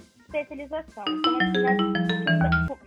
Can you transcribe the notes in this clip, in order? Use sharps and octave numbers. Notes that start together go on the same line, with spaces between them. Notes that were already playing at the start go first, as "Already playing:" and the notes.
D#4
E4
F#3
G#4
G3
E4
F3
A4
E3
D#2
F6